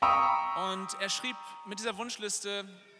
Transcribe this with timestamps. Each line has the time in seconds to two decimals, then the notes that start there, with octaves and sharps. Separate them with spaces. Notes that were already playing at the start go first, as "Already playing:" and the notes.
0.02 G5 A#5 B5 C#6 D#6 E6